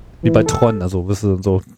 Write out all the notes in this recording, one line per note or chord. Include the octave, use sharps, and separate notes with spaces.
E3
A4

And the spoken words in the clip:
wie bei Tron, also wirst du so